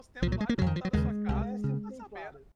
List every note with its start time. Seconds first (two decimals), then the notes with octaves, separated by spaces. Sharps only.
0.22 C2 F3
0.27 A#2 F#3
0.40 G#3
0.49 A#3
0.58 F2 C#3 F#3
0.67 D#3
0.76 F3
0.85 F#3
0.93 D#2 C#3 G#3
1.29 C2 C3
1.64 C#3